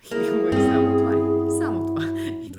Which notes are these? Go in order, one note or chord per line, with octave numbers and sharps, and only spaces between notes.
F#3 A#3 E4 G#4
G2 C4 C#4